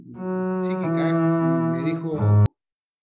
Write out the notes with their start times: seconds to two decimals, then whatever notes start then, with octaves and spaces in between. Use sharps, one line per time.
0.18 F#3
0.83 E3
2.14 G#2